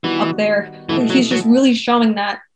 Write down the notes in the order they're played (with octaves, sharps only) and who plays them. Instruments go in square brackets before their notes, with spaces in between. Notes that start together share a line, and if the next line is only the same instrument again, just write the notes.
[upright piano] D#3 G3 B3 F#4 [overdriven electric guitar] E3
[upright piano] B2 A3 E4 [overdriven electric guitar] E3
[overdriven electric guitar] F#3
F#3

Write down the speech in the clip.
up there. He's just really showing that